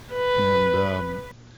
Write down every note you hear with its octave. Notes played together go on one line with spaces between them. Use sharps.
B4